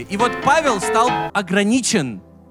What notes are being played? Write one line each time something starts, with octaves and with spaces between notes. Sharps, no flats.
F#3 B3 C4 F4 A4 D5
G#2 E4
F#2 G#3 C4 G4
G3 A#3 A4 F#5
D#3 A3 E4 C5 F#5 G#5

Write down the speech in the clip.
И вот Павел стал ограничен,